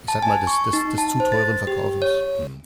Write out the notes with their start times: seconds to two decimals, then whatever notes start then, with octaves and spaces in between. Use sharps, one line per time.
0.08 A5
0.22 G#5
0.47 C#6
0.73 D#4
0.98 A5
1.20 C5
1.32 A6
1.67 G4
2.02 C#5